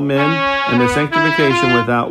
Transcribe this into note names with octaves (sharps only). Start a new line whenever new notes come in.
C#4
B3
E4
F4